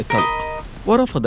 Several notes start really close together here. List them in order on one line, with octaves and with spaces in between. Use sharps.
A#4 B5 D#5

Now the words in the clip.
الطلق ورفض